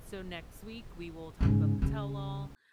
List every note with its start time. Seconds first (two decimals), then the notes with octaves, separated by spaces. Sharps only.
1.41 G#2 C#3
1.82 C#3